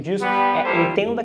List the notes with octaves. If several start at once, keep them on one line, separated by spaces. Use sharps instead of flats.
G3 B3
F3 G3 A#3 E4 A4 C5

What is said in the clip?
disso, é entenda